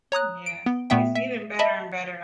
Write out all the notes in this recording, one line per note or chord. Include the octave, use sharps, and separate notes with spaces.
C#5 A#5 D#6 F#6
D7
B3
A#2 A3 B3 E5 G5
E5
D#5 E5 A5 B5